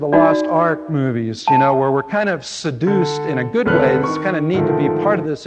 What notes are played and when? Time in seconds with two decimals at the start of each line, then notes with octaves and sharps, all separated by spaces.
0.13 D#4 F#4 D5
1.48 A5
2.87 D3
3.66 G#1 D2 D3 B4 F6 F#6
4.03 D#3 C#6
4.53 G#2 D3 D#3 F3 A3